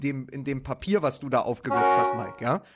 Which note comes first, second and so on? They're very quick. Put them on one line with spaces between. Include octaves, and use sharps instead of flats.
C#4 F#4 A#4